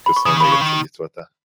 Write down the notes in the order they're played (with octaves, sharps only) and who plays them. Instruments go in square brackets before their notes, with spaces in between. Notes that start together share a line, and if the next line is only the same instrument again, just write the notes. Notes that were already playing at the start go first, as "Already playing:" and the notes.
[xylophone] B5
C#6
[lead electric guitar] C#3 [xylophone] D#6
[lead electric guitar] D#3
[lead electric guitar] C#3 [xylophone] B5
[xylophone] C#6
[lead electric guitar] D#3